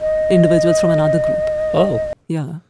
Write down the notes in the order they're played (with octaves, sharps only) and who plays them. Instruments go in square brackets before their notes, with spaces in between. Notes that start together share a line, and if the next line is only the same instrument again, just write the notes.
[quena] D#5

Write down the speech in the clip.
individuals from another group. Oh, Yeah.